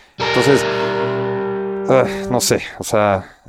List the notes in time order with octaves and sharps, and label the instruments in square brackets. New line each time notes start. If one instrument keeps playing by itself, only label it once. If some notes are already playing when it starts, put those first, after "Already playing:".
[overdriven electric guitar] G3 A#4